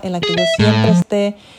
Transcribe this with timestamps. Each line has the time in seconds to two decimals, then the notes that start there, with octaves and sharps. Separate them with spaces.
0.23 G#4
0.38 E5
0.59 A2
0.88 F3